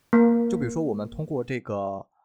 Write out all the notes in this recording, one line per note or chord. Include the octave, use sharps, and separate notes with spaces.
A#3